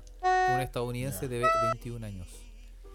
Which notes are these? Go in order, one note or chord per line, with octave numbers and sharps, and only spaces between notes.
F#4
E5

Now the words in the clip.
Es una estadounidense de ve- 21 años.